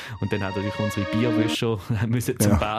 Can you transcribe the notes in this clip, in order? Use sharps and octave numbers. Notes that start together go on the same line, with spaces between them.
A#5
C#5
D#4
A#3